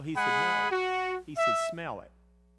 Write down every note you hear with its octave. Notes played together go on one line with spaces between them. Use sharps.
G#3 G#4 F#5 B5
F#4
E5